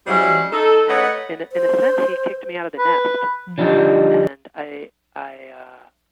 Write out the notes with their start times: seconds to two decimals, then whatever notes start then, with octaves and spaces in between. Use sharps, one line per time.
0.07 G3 G#3 C4 C#4 E4 F#4
0.52 D#4 A4
0.88 A3 B4 C#5 D#5 F#5
1.52 C5
2.78 B4
3.58 D3 F3 G3 D#4